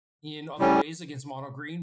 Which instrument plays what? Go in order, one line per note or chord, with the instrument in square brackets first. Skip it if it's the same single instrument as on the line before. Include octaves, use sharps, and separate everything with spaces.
[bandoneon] A2 G3 C#4